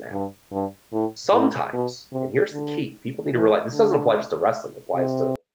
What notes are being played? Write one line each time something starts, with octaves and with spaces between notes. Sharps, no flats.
G2
G2
A2
A2
B2
C3
D3
E3
D3
C3